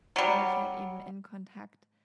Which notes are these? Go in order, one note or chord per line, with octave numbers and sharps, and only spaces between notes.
F#3 G3